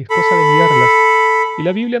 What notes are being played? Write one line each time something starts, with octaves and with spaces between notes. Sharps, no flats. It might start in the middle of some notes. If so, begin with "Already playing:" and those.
A4 B5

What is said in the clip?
es cosa de mirarlas. Y la Biblia